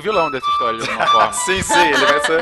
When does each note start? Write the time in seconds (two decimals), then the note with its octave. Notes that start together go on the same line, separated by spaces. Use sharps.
0.11 E6
0.43 D6
1.06 D6
1.38 B5
1.69 A5
2.01 D5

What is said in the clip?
vilão dessa história de alguma forma. sim, sim, ele vai ser.